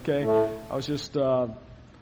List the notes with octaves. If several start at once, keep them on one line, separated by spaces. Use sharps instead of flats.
A2 A3